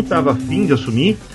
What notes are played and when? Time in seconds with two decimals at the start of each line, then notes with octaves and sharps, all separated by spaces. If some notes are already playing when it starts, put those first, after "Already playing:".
Already playing: C3
0.12 C3
0.48 C3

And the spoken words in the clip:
estava afim de assumir,